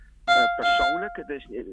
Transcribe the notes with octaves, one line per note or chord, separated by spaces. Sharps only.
F5
F5